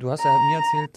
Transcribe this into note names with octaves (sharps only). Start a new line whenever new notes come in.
A#5